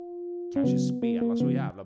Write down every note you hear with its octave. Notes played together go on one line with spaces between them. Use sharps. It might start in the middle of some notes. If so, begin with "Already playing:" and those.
Already playing: F4
C#4
C#3 F#3 B3
A#3
A#3
C#3 F3 B3